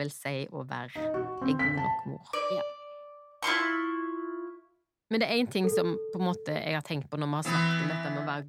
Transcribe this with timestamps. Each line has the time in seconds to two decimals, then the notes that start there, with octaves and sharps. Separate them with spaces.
0.96 D#4
1.14 F#4
1.41 C4
1.59 B6
1.77 A5
2.33 D5
3.43 E4 F4 C6 C#6
5.64 A4
7.45 E3 B3 C4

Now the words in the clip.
vil si å være ei god nok mor. Ja. Men det er én ting som på en måte jeg har tenkt på når vi har snakket om dette med å være